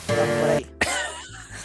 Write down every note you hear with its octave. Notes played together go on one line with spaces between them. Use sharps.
A#2 D3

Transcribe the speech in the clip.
Están por ahí.